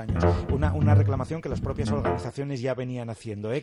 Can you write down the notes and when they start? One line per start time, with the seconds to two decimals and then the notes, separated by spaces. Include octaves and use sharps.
0.09 F2
0.15 E2
0.22 F2
0.35 E2
0.49 F2
0.62 F2
0.81 G#2
0.89 G2
1.15 F2
1.51 F2
1.63 G2
1.69 F#2
1.78 A2
1.87 G#2
1.98 E2
2.04 F2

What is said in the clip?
años. Una, una reclamación que las propias organizaciones ya venían haciendo, ¿eh?